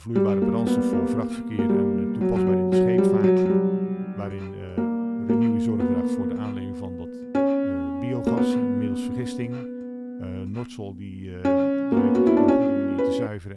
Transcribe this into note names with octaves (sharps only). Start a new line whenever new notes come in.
G3
A#3
B3
A#3
A#3
G3
F#3
F#3
F#3
F#3
G3
F#3
F#3
G3
A#3
A#3
B3
C#4
A#3
B3
C#4
A#3
B3
F#4
E4
D4
C#4
B4